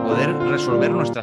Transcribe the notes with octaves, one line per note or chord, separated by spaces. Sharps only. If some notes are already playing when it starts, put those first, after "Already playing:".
Already playing: A#2 C4 F4
D3
F4
A#2 G3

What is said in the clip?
poder resolver nuestra